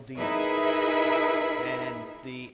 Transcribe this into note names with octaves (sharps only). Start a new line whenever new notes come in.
D#4 E4 G#4 A#4 B4 E5